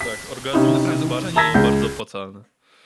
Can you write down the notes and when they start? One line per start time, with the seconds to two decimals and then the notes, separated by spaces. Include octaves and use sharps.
0.01 B6
0.53 C3 C#4 D#4 E4
1.36 A5 A#5 E6 G#6 A#6 B6
1.54 C#2 G6